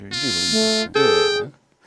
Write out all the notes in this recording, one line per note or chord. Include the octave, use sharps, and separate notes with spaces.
F4
A3
G#4 A4 G5